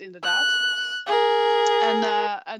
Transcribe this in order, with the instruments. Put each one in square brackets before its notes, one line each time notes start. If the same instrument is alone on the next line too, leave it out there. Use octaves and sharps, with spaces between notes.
[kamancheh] F#6
G#4 A#4